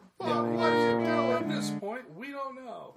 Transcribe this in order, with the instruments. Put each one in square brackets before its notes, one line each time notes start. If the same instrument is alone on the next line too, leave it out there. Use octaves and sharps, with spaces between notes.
[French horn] A#2
[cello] A#4
E4
D3 G#3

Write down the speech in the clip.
Bob, he what are you to- doing? At this point, we don't know.